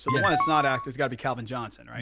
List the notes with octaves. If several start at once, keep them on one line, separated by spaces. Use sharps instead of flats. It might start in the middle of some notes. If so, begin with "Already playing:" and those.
C6
G6
A6
F#5
C#6